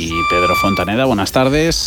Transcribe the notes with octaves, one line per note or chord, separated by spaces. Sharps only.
D6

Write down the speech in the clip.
Y Pedro Fontaneda, buenas tardes.